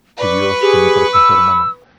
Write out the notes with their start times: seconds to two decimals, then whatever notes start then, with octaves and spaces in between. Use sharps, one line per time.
0.19 B4 D5 C#6
0.61 G4 G#4
1.13 B5 E6